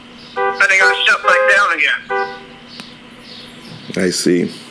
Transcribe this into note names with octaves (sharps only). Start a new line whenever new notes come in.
G4 B4
G4 B4
G#4 C5
G4 B4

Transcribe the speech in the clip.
and they got shut back down again. I see.